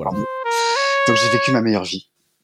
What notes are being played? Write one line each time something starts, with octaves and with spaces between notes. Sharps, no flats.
C5
A#4
C#5